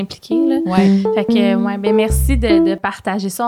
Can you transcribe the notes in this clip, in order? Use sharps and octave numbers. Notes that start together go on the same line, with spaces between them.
E4
G3
A4
A#3
A4
C2
E4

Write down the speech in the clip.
impliqué. Là. Ouais. Fait que, ouais, ben merci de, de partager ça.